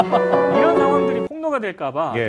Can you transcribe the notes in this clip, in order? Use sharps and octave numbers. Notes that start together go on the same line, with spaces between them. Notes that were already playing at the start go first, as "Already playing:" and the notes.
Already playing: F#3
B4 D5
C#4 B4 D5
A4 C#5
F#3 A4 C#5